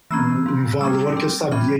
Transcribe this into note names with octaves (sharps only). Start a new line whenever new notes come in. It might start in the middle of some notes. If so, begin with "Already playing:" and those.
E3 A#3 C#4 E6
F3 C4
G3 A#3 C#4 E6
G3 C4
E3 G3 C#4 F6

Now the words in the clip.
um, um, valor que eu sabia